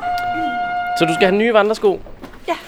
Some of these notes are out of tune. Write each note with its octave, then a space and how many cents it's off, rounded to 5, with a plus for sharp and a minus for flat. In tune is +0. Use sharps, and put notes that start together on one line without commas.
F5 +30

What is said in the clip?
Så du skal have nye vandresko?